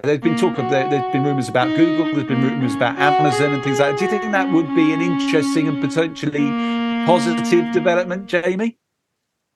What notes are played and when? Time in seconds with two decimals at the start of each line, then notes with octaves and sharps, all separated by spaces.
0.23 A#3
0.58 F#4
1.60 D#4
2.29 A#3
2.63 C#4
2.97 F#4
3.31 G#4
3.64 G#4
3.99 F#4
4.33 C#4
4.67 C#4
6.38 A#3